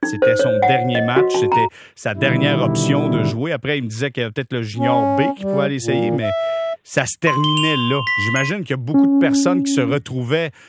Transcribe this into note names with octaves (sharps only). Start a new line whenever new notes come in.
D#4
C5
C#5
F#5
D#5
F#4
A5
A#5
B2 D3 D#3 G3 E4
C#4
G3
A#2
E5
C6
G7
F7
B6
D#7
C#4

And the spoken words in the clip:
C'était son dernier match. C'était sa dernière option de jouer. Après, il me disait qu'il y avait peut-être le Junior B qui pouvait aller essayer, mais ça se terminait là. J'imagine qu'il y a beaucoup de personnes qui se retrouvaient